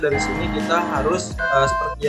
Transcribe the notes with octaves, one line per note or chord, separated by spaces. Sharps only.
D#2 G#2 G5 C7
C5 E5 F#6 G6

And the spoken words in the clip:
dari sini kita harus uh, seperti